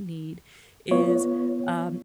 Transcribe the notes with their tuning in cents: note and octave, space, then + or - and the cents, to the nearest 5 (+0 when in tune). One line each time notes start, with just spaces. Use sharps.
B3 +0 F4 -20 C#5 +5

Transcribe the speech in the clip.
need is um,